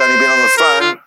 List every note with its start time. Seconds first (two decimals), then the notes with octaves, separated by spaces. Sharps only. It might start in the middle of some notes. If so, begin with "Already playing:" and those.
Already playing: C5
0.57 A#4
0.80 F4